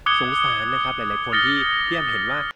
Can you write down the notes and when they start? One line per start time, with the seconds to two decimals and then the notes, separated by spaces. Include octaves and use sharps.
0.06 D6 D#6 F#6 G#6 C#7 G7
1.32 D#6 F6 A6 A#6 C#7 G7